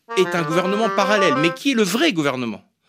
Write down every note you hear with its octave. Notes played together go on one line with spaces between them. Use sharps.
A#3
F3
D3
C4
C4
G3
C4
D4
D4
C4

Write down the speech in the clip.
est un gouvernement parallèle, mais qui est le vrai gouvernement?